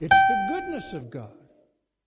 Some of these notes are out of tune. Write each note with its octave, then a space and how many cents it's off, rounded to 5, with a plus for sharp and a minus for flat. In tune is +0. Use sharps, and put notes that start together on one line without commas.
G5 -20